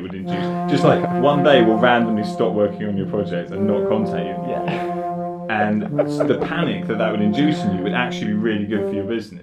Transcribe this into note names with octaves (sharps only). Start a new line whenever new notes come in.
F3
D3
F3
G3
F3
D3
F3
G3